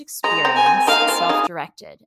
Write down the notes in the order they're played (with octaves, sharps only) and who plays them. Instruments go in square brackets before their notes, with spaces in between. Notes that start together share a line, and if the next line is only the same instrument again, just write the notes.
[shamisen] G#3 [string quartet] A#5
[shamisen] C4
[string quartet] G#5
[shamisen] C4
[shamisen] A#3 D#4 [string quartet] F5
[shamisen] C4 F4
D#4 G#4